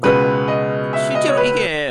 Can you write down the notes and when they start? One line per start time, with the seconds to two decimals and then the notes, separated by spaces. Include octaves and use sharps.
0.04 C#2 B2 G#3 B3 B4
0.48 D#5
0.93 E5
1.15 D#5
1.28 C#5
1.37 B4